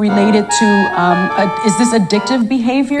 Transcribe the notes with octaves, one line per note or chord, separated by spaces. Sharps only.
G#2 C#3 A#3 B3 F5 F#5
G#5 A#5
F#4
D5 G#5
A4 D6
G3 A#3 B5 F6